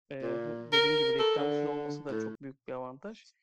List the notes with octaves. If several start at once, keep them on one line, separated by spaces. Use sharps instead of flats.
A#2
A#4
A4
D3
A2